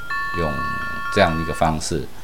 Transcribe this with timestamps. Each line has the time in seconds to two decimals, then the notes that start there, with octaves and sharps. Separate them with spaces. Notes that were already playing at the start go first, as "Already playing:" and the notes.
Already playing: F6
0.10 C#6 A6
0.34 C#6
0.58 C#6
0.82 F6
1.05 F6
1.29 C#6